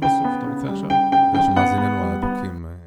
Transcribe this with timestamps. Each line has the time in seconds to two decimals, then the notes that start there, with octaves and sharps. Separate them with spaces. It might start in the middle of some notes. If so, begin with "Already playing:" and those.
0.02 C#3 G5
0.24 B3
0.46 C#3
0.68 G3
0.90 C#3 G5
1.12 C#3 G5
1.34 C#3 G5
1.56 B3 F#5
1.78 B3
2.00 G3
2.22 B3